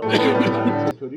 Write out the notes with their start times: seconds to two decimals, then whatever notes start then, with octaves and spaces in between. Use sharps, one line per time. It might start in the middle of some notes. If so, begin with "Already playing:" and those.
0.02 A2 A3
0.18 B3
0.35 G3
0.68 D3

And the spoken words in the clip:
رو لقمه رو چطوری